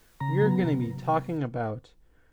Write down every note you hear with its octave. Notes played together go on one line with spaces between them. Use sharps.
C#3 A#5
F#3 B3
C3